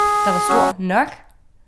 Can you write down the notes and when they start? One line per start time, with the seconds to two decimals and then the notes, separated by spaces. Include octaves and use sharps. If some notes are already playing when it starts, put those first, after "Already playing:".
Already playing: G#4
0.49 F#3 C#4 F#4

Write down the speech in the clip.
der var stor nok.